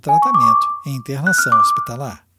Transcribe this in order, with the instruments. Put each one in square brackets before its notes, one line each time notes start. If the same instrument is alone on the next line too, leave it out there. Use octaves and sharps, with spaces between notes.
[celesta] G#5
C#6
D6
C#6
D6
F#6
F6
D6